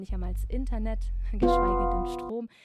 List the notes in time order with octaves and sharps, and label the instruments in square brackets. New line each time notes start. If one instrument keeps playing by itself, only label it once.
[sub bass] G1
F1
[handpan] B3 F4